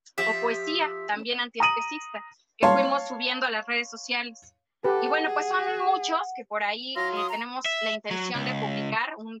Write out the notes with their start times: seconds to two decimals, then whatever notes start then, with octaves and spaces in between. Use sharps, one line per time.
0.18 F3 G4 E5
1.60 A#5 D#6 D#7 F#7
2.63 C#5 F5 A5 C6
4.84 G4 A4 B4 F#5
5.27 G#4
6.96 F#3 F5 C6 A#6
7.16 D#6
7.29 A#5
7.66 E5
8.11 F#3
8.35 C#2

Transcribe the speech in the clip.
o poesía también antiespecista que fuimos subiendo a las redes sociales. Y bueno, pues son muchos que por ahí eh, tenemos la intención de publicar un